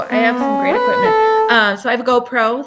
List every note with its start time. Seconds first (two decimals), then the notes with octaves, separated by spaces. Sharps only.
0.10 B3
0.41 C#4
0.73 B4
1.04 A4